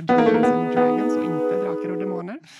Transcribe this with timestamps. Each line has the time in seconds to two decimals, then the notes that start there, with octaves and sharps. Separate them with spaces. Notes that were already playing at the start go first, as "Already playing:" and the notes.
0.09 B3 D#4 G#4 B4
0.18 A#3
0.26 A3
0.34 A#3
0.43 B3
0.77 B3